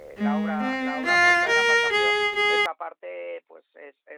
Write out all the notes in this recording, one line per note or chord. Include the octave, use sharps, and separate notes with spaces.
G#3
C4
F4
A#4
G#4
G#4